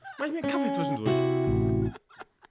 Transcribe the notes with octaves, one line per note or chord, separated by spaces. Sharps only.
C#4
C3 E4 F#4
A1